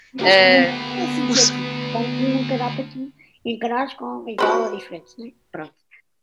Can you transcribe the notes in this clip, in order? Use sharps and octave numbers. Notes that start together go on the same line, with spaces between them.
D2 A#3 B3 G4
F#4 B4 C5